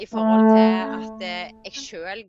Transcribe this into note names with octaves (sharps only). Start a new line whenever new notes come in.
A3